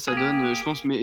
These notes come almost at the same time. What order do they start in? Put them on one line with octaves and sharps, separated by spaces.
G#4 A#3 G4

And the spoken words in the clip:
ça donne, je pense, mais